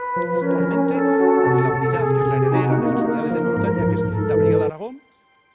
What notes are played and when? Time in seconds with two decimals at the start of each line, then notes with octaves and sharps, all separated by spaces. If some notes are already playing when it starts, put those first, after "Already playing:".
Already playing: B4
0.16 F3
0.42 C#4 A#4
0.68 C#4
0.84 A#4
0.94 C#4 A4
1.20 F#4
1.47 C3
1.73 C3
1.99 C3 G#4
2.26 C3
2.39 G4
2.51 D#4 F#4
2.77 A#3
3.04 A#3 A#4
3.30 F3
3.57 G#2
3.83 G#2
4.08 G#2 A4
4.35 E3